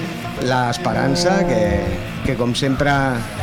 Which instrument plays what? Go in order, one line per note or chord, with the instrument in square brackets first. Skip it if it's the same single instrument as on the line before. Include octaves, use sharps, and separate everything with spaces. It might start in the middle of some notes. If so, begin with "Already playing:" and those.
Already playing: [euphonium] E3
F3